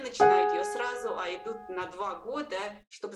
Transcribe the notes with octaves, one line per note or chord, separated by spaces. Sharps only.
G#4 F#5 G#5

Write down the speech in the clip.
начинают ее сразу, а идут на два года чтобы